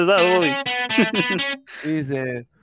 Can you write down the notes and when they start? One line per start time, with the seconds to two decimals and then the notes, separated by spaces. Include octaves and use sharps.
0.18 A3
0.42 C#4
0.66 B3
0.90 A3
1.15 B3
1.39 C#4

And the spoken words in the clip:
has dado hoy. Dice